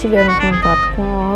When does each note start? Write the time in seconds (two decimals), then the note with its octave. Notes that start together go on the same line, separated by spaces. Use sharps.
0.16 B4
0.28 F#4
0.39 D4
0.51 G#4
0.62 D#5